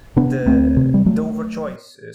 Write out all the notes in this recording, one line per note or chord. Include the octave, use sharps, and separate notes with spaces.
C3 B3 D4
D2 A3 C4
C3
G3
F#3 A3